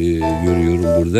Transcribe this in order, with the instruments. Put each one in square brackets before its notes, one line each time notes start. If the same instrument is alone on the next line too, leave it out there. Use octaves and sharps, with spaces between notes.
[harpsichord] A2 E3 A3 [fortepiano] A5
[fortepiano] F#4 [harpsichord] A4 B4
[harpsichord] A3 [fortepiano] A4 [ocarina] D5